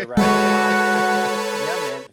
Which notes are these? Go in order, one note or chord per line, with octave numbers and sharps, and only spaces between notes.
G#3 F#4 A4 B4 C#5